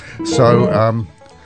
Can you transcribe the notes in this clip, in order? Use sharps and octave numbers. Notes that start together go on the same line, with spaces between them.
E4
A#4 F5 G#5
D#3 F#3 A3
D3 D#5 G#5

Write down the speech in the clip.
So, um,